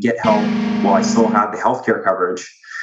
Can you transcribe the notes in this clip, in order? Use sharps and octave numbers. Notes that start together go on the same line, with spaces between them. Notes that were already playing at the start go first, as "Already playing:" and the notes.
G#3 A#3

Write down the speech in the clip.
get help while I still have the healthcare coverage.